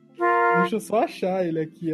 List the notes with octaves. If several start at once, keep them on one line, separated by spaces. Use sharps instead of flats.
F4 A#4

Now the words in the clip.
Deixa eu só achar ele aqui.